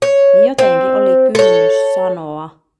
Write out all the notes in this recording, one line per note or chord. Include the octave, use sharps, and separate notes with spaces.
C#5
C4
A4 C#5